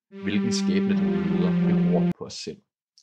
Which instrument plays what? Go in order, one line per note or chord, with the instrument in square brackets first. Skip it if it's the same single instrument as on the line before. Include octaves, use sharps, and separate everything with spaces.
[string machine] G3
F3
F3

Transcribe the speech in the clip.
hvilken skæbne den møder, beror på os selv.